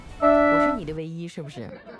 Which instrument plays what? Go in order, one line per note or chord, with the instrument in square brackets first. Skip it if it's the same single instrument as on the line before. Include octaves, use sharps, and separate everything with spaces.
[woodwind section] D4 E5